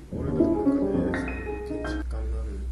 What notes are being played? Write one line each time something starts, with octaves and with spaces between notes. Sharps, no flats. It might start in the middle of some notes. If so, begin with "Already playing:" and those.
E1
D#2
E4
G#4
C#4
G3
F2
A#6
D#7
G#4
D#4
G6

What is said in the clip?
俺らの中でその後建築家になる